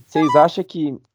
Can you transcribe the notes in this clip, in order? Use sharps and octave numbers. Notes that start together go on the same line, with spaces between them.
G#5
D6
B5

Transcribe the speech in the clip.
Vocês acham que